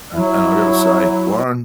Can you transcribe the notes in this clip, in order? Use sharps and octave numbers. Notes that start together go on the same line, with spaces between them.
F#3 E4